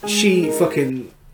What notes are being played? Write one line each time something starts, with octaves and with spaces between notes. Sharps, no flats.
G#3 G#4
D#4 A#4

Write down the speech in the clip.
she fucking